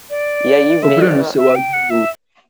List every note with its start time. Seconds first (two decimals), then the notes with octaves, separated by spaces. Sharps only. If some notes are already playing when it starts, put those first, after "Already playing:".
0.10 D5
0.83 E5
1.01 D5
1.37 E5
1.55 G5
1.73 F#5
1.90 E5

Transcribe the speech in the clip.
E aí Ô, vem Bruno, o a... seu áudio,